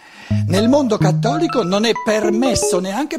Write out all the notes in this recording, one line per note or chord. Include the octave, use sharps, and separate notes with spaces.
G#2
E5
D#3
F5
E6
B5
F4
D5
G#4